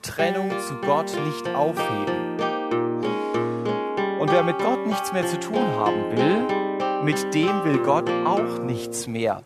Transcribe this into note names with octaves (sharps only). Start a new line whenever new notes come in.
G3
A#3 F4
G3
A#3 F4
F3
A#3 D#4 G4
F3
A#3 D#4 G4
A#2
G#3 C#4
A#2
G#3 C#4
G3
C#4 G4
G3
C#4 G4
F3
G#3 C4 D#4
F3
G#3 C4 D#4
G3
C4 G4
G3
C4 G4
A#2
F3 A#3
A#2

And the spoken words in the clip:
Trennung zu Gott nicht aufheben. Und wer mit Gott nichts mehr zu tun haben will, mit dem will Gott auch nichts mehr